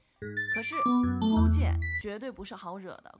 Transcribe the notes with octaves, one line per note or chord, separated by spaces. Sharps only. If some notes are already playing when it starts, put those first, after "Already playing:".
G#2
A6
D7
D6
B3
F#2
A3
E2
B6